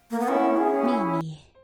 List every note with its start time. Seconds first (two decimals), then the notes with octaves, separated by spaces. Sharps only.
0.11 A#3
0.20 B3
0.28 C#4 E4
0.57 G#4
0.71 C#4
0.85 E4